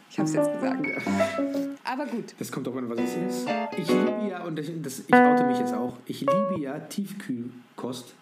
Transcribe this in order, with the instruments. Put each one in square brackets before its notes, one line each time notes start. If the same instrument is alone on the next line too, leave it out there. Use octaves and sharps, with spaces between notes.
[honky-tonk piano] D#3
D4
C4
C#7
G2
E5
C#4
C#4
[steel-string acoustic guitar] G2 F#3 B3
A3 G#4 D5 F5 A5 A#5
G#4
G#3 B3 D4 F#4 G#4 A4
G#3
[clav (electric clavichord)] B3
C#5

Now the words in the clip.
Ich habe es jetzt gesagt. Ja. Aber gut. Das kommt auch an, was es ist. Ich liebe ja, und das, ich oute mich jetzt auch, ich liebe ja Tiefkühlkost.